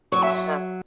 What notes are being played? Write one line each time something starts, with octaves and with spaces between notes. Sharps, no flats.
F#3 C#6
E5